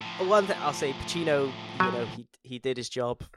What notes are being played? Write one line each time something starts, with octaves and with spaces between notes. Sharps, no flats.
A2 F3
F#3 G#5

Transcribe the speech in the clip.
One thing I'll say, Pacino, you know, he he did his job.